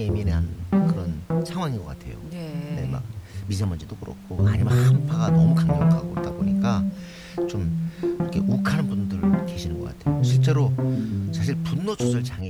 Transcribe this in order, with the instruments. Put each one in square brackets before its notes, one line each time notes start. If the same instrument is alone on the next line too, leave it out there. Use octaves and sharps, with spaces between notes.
[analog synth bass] F2
E2
F2
G3
E3
F3
E3
F3
E3
F3
E3
C3
A2
F2
G2
A2
F2
G2
G2
A2
B2
B2
C3
D3
E3
E3
D3
E3
F3
F3
G3
F3
F3
E3
F3
F3
F3
G3
G3
F3
D3
B2
C3
C3
A2
G2
E3
B2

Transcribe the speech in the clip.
예민한 그런 상황인 것 같아요. 예. 네, 막 미세먼지도 그렇고 아니면 한파가 너무 강력하고 그러다 보니까 좀 이렇게 욱하는 분들 계시는 것 같아요. 실제로 사실 분노 조절 장애